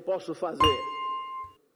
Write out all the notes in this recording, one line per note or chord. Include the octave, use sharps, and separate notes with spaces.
C6 F7